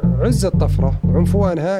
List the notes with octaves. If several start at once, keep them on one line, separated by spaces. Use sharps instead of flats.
B1 B2 F3
D3
F#1 F#2 D3 F3
F3
F#1 F#2 C#3 F3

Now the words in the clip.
عز الطفرة وعنفوانها